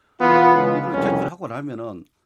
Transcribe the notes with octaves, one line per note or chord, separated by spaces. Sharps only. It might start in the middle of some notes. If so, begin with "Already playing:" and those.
E3 B3 F4
C#2
C2 F2 C#4